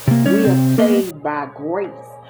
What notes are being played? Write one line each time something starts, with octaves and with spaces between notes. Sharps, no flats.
C3 A#3
G3 C#4 C#5
C3 C4
A#3 B3 D#5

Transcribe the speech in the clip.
We are saved by grace